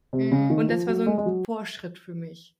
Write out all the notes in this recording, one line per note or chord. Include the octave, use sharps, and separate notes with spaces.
C3
C#3
D#3
F3
F#3
G#3
G#3
F#3